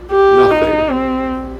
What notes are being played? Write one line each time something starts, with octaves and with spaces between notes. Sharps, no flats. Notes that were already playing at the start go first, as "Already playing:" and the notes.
G4
D#4
C4